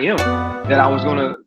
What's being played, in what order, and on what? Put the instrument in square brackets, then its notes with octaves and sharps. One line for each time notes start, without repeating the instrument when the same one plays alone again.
[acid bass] F2 [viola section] B3 F#5 [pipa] F#4 D5
[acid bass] G#2 [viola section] F3 G3 E5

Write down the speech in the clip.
am, that I was going to